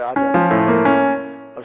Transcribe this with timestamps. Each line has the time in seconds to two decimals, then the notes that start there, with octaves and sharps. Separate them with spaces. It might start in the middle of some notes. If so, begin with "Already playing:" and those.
0.16 C#4
0.34 F3
0.51 A2
0.68 A#3
0.85 C#4